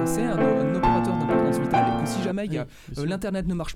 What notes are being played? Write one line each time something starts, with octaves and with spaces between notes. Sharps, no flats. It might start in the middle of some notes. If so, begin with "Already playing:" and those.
Already playing: E3 C4
A3 C4
A#2 A5
F3 A3 C4
A#2 G5